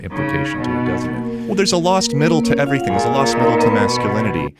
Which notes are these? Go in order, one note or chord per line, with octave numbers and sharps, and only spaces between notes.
C#3 D#4
B2
A#3 A#4
A#3 A#4
B4
A#3 A#4
C#4 C#5
F4 F5
F#5
A#2 G#4 G#5
F4 F5
D#4 D#5
B3 B4
B2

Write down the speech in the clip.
implication to it, doesn't it? Well, there's a lost middle to everything. There's a lost middle to masculinity.